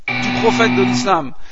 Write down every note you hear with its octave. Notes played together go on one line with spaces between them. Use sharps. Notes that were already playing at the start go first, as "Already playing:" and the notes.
B2 G4